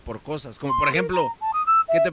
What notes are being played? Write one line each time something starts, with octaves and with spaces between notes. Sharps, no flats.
C6
A#4
A#5
A5
D#6
E6
E5